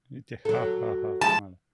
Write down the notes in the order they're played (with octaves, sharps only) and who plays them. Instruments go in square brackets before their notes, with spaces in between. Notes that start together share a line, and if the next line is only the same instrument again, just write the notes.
[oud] F#3 A4
[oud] F3 G#3 [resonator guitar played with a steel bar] A5